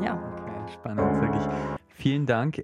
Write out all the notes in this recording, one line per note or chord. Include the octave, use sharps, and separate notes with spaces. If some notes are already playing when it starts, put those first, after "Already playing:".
Already playing: F2 F3 G#3
D2 D3 G#3 C#4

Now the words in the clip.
Ja. Okay, spannend, sage ich. Vielen Dank.